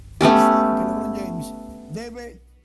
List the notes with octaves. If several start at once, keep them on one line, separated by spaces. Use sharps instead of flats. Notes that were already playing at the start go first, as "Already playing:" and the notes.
A3 B3 C#4 G4